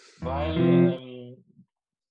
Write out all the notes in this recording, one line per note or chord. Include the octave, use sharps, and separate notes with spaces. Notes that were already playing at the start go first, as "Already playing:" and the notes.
E2
C3 F3